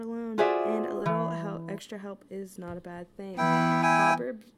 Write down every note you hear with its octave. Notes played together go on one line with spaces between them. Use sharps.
F4 F#4 G#4 C5 D5 E5
E3
E3 B3 E4 G5
E4 G5 G#5